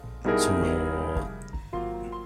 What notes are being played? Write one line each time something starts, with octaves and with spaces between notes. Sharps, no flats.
B2 G3 D#4 E4 G#4 A#4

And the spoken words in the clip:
その